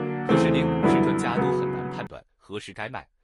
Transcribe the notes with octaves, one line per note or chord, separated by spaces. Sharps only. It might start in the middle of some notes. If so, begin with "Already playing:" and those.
Already playing: D3 F#3 A#3 D4
E2 C#3 E3 A3 C4
F#2 D3 G3 B3 E4
C#3 F#3 B3